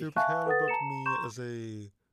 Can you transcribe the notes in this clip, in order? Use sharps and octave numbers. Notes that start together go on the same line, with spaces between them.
E5 F5 G#5 A5 C#6 F#6
A4 B4 F#5 D#6 A6
A5 A#5 C#7 E7
A#5 C6 C#6 G6 E7